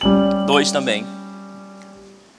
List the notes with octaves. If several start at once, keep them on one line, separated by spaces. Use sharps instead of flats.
G3 C#4 F#7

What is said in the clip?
2 também.